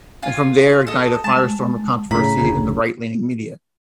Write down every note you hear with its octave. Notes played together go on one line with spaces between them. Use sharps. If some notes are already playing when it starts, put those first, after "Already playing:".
F4 G#5
A4 D#5
G#3 A5
A2 C#3 A#5 B5
F1 D2 C#3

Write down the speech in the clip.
and from there ignite a firestorm of controversy in the right leaning media.